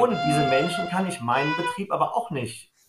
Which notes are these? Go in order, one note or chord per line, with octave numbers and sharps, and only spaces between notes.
F5
B4